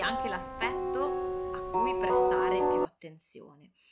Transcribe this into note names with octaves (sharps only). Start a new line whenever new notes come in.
C4
F#4
C#5
F#3
B3
C#5
D4